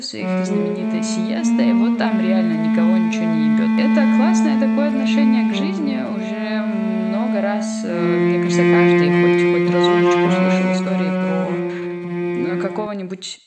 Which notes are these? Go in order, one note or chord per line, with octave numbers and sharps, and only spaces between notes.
F#3
G#3
A3
A#3
A3
A3
A3
A3
G3
A3
A3
F3
F3
F3
F3
F#3
F#3
F3
F3